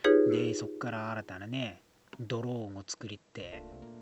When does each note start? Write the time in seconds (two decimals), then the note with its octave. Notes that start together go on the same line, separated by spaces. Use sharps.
0.04 D#4 F4 G4 G#4 B4 C#5